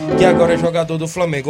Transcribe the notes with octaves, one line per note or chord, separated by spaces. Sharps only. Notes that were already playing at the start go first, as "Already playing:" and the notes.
Already playing: D#3
A3 C4 F#4
E2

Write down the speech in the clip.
que agora é jogador do Flamengo.